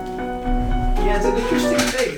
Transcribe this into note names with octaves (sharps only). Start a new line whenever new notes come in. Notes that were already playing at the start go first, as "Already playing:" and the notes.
Already playing: B2 F#3 F#5
B3 F#5
B2 F#5
B2 F#5
F#3 G#4
B3 A#4
B4
B2
D5
B2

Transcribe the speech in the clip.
Yeah, it's an interesting thing.